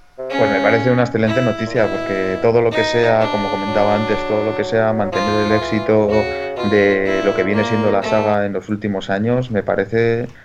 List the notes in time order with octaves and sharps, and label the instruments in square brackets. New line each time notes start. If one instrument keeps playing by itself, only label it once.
[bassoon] C3
[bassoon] C#3 [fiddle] C#4
[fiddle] E4
[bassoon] A#2
[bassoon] B2 [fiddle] E4
[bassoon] A#2
B2
A#2
A#2
[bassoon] B2 [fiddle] D#4
[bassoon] C3 [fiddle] D4
[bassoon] C3
C#3
F#3
F#3
[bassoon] F3 [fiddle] F4
[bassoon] F3
E3
C3
[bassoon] C#3 [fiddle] F#4
[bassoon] B2 [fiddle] F4
[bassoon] A#2
A#2
A2
[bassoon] A#2 [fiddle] E4
[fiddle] A#3
[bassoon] C3 [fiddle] A3
[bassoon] B2
A#2